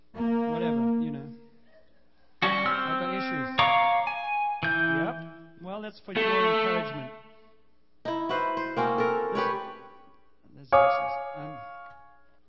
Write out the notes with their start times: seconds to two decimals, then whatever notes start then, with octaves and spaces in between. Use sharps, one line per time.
0.16 A#3
2.42 G3 C#4 F#4
2.66 C4 C5 E6 F6
3.59 C#5 F5 A#5 C#6 D6
4.07 G#5
4.63 E3 G6
6.16 A3
8.05 D#4 E4
8.29 E4 F#4 B4 C5
8.57 C5
8.77 A#3 C4 C#4 F#4
8.98 A4 A#4
9.35 G4 B4 C#5
10.72 C#5 F5 G#5 D6 D#6